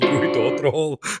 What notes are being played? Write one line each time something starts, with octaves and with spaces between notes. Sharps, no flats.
D4 F4 F#4 C5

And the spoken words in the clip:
druhý to otrohol.